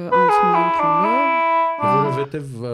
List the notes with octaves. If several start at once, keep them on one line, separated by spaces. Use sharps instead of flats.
B4
G#4
E4
D4
E4
D4
E4